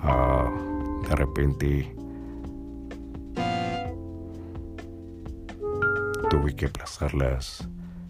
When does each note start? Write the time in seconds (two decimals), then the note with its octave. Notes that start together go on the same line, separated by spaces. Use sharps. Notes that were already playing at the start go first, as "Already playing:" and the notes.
0.10 D4 C5 B5
0.73 C2
3.37 A#2 F3 B3 F5
5.61 G#4
5.82 F6
6.24 A4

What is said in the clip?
de repente tuve que aplazar las,